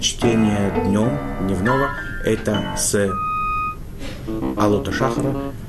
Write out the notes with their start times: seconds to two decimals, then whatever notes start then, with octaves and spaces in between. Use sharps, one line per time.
0.21 C2 E3 A3 D#7
0.75 A#3 B3 A4
1.03 C#2 D5
1.65 B5 C6 E6 F6 G#6 A6
1.98 G6
2.54 F#1 F#7
3.10 D#6
4.27 A2
4.41 C2
4.57 G#2
4.70 C#3
4.88 D1
5.00 A#2
5.15 A#1
5.34 C#3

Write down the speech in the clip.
чтения днем, дневного, это с Алота Шахара,